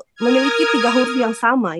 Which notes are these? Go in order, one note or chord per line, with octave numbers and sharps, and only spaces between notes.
A#4 D#6 F6 G#6